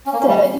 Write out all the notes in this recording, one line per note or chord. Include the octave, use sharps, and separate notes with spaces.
C#4
A#3
C#4
G3